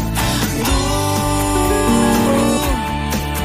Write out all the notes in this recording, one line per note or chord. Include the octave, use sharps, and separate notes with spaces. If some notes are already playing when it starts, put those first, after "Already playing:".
F#4
G#4
A#2
G#5
D#4
C#5
D4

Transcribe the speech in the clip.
Dúhu